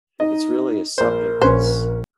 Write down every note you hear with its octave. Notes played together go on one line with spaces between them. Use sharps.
D#4 D#5
A#1 A#4 C5
A#1 C#4 B4 C5